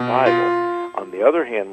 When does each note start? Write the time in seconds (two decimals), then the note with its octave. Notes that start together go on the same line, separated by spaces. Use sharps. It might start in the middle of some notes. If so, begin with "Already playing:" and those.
Already playing: B2
0.26 F4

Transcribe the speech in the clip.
Bible. On the other hand,